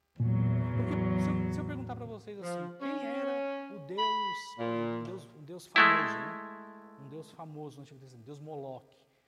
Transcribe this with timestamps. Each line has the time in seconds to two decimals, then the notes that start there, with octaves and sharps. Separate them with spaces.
0.20 E2 A#2 F#3
0.74 A2
2.42 F3
2.82 C#4
3.98 B5
4.59 A#2
5.76 G#3 A3 E4